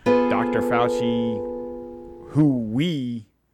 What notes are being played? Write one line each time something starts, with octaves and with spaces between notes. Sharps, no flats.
B3 F4 G#4 A4 B4 C5